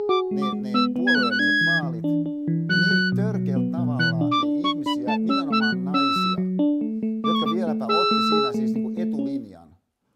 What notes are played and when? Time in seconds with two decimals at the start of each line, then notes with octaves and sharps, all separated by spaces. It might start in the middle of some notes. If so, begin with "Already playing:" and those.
Already playing: G#4
0.09 F#4 D6
0.31 G#3
0.42 D6
0.53 G#3
0.74 B3 E6
0.96 B3
1.07 G#6
1.15 G#3 F#6
1.23 E6
1.31 F#6
1.39 D4 G#6
1.61 E3
1.83 E3
2.04 D4
2.26 D4
2.48 E3
2.69 F#3 F#6
2.91 F#3
3.12 B2
3.34 F#3
3.56 B3
3.78 B2
3.99 E3 F#6
4.21 D4
4.31 D6
4.43 D4
4.64 D4 C#6
4.86 D4 B5
5.07 A3 A5
5.29 C#4 E6
5.51 A3 E6
5.61 F#6
5.72 F#3
5.94 C#4 E6
6.16 F#3
6.38 F#3
6.59 D4
6.81 A3
7.03 A3
7.24 A3 D6
7.35 C#6
7.46 A3 D6
7.67 A3
7.89 G#4 E6
8.11 A3
8.32 G#4
8.54 A3
8.76 A3
8.97 A3
9.19 C#4